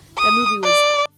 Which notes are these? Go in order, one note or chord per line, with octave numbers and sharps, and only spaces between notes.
D#6
D5